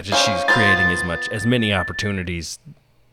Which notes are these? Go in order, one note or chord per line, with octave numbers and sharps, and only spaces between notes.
C#4 C5 F5
B3 F4 C5 A6